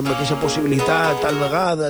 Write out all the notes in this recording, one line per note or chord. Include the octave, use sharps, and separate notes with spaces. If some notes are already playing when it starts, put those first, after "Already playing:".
A#2 A#3 C#4
G#3
G#3 B3 D#4
B3 D#4
G#3
F#4 A#4